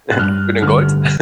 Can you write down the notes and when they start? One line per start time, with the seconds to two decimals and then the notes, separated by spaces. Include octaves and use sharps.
0.12 F#6
0.18 G2 F6
0.62 D3 G3 F6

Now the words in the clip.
Für den Gold?